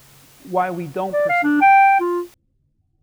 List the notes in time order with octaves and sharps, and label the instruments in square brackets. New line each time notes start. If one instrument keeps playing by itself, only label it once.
[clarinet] D5
F5
D4
G5
F4